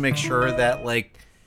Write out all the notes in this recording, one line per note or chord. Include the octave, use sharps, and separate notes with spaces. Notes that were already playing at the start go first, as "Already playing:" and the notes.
D3
E4
D#5